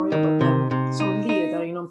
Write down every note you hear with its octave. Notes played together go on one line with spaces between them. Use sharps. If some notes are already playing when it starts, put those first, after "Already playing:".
Already playing: D#4
D#3
C3
C3
D#4
D#4